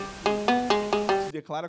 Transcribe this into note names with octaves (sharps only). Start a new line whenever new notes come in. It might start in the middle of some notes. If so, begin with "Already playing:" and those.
Already playing: G3
G#3
B3
G#3
G#3
G3